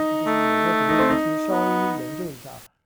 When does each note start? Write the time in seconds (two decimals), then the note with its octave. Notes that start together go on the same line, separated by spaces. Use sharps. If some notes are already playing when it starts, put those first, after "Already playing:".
Already playing: D#4
0.26 A3
0.89 D#4
0.99 C4
1.10 D#4
1.51 B3